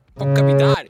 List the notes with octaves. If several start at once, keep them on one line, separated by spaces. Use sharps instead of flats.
C#3